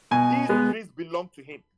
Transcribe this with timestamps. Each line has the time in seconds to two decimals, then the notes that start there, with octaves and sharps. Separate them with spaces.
0.11 B2 G#5
0.49 G#3 B3